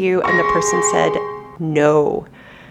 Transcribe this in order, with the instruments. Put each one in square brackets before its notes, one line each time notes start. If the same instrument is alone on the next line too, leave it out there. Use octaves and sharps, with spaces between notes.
[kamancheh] G4 C6 [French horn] G#4 [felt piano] C#6 A#6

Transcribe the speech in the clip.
you and the person said no.